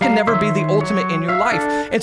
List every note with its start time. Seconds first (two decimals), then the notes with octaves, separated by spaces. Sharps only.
0.01 G3 F5 A#5
0.27 D#3 C#5 E5 C6 E6
0.81 F#3 C#5
1.28 E5 F5
1.52 D4 A4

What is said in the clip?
can never be the ultimate in your life. And